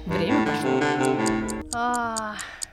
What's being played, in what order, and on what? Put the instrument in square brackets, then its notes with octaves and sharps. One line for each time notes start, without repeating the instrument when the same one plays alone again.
[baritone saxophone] G2
A2
D3
C3
D3
C3
A2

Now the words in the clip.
Время пошло. А,